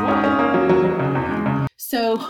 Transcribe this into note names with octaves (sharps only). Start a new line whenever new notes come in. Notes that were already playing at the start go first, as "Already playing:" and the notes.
Already playing: G#2 D#6
C#4
C#4
A#3
F#3
F#3
F#3
C#3
E2
G#3
C#3